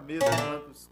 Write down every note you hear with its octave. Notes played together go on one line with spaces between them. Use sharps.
C#4
A#2
E3
D3